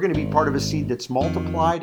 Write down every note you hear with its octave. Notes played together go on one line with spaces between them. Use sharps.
G#1
F2 D#3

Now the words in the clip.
going to be part of a seed that's multiplied